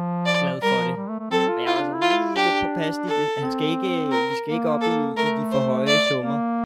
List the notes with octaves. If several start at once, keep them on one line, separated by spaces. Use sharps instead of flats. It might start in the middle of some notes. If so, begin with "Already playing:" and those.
Already playing: F3
D5
G3 A#4
F3
G3
A3
A3
C4 A4
F4
E4 F4
D4
E4
F4
D4 G4
A4
C4
A#4
A#3
A4
A3 A#4
C5
D5
A#3